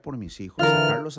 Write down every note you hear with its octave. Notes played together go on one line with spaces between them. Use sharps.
D3 E3 F4 A#4 F6